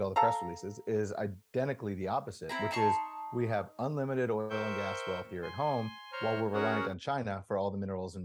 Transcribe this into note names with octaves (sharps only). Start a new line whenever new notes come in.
A4 F5 A5 A#5
C4 E4 A#5
D#4 A5 C6 C#6
A#4 C5 E5 G5 C#6 G6
G#5 C6
C5 C#5 A#5 C6 C#6 F6
C#4 F#4 G#4 A#4 C#5 F#5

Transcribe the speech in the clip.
all the press releases, is identically the opposite, which is we have unlimited oil and gas wealth here at home while we're reliant on China for all the minerals and